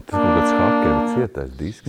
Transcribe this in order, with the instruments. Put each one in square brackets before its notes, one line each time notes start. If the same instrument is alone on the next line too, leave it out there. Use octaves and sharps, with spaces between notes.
[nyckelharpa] A#3 [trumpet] D4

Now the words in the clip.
Tas kaut kāds hackera cietais disks.